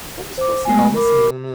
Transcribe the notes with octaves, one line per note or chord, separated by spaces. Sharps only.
C5 D6
G#3 A3 B3 G#5
A#4 B5 D6